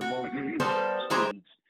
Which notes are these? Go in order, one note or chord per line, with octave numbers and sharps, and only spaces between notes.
F#4
G3 A#3 B3 A4 C5
E3 G#3 E4 G4 C5 A#5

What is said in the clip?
low students